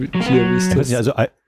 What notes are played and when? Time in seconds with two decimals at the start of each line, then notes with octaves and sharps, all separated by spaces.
0.15 F#3
0.20 A#3
0.26 B3
0.32 F#3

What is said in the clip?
hier, wie ist das? nicht, also I